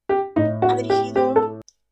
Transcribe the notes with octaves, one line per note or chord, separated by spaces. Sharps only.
G4
A2 D#4
F#4
G4
G4
A4